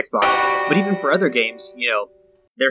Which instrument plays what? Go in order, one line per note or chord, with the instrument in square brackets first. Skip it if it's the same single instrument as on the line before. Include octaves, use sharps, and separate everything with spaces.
[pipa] G3 F#4